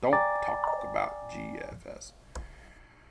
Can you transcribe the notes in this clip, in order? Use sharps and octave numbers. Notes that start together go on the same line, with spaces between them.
D5 G5 G#5 A#5 D6 A6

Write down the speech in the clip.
Don't talk about GFS.